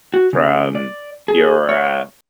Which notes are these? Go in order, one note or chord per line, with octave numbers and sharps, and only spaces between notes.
F#4
C#3
D5
G#4
C#5